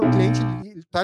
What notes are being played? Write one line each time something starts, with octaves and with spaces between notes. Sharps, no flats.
B1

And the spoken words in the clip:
o cliente está